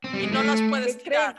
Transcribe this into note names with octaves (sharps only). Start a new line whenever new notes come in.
C4
G3
G#3
A3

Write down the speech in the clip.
Y no las puedes tirar.